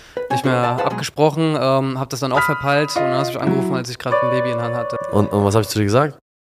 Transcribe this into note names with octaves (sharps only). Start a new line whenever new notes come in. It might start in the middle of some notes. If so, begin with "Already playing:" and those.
B4
C4 C#5 G#5
D3 C4 F#4 C5
D5 A5
G#4 B4 C5 F5 F#5 A5
B2 F#3 G#3 G#4
B5 D#6 F6 B6
F4 D#5
F#3 E4
B4 C#5 D5